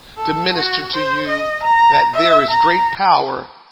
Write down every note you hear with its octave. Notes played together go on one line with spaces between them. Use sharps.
A4
F#4
C5
D#5
A#5
E5
A#5